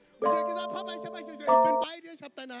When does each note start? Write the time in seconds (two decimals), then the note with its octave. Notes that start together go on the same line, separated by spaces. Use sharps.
0.22 A3 A4 D5 F5 C6
1.47 A#3 C5 E5 A#5 D6